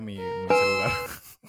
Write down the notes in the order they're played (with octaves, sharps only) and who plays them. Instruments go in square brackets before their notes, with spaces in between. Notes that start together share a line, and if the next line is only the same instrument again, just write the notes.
[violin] A#4
[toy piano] B4 G#5 [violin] C6 E6